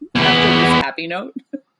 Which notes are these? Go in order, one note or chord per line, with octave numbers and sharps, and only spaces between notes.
E2 B3